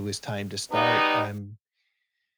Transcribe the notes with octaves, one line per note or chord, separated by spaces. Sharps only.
B2 G3 B3 D#4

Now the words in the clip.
was time to start. I'm.